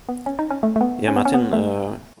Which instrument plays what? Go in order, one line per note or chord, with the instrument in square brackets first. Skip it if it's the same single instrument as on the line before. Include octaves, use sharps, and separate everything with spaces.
[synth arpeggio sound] B3
C#4
D#4
C#4
A3
A3
B3
C#4
B3
C#4
B3
A3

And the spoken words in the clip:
Ja, Martin, äh,